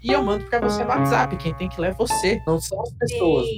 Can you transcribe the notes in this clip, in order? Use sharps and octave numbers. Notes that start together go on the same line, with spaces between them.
G4
G#3
C#3
A5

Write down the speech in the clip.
E eu mando pra você no WhatsApp. Quem tem que ler é você. Não são as pessoas Sim.